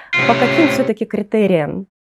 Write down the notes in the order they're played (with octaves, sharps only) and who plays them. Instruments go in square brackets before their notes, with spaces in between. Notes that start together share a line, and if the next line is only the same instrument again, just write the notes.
[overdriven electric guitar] A2 F4 [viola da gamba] C3 C4 C#4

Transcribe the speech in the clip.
По каким все-таки критериям